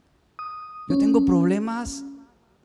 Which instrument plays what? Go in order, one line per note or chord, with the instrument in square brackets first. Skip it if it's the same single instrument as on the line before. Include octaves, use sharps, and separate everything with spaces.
[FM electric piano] D#6
C#4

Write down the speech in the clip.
Yo tengo problemas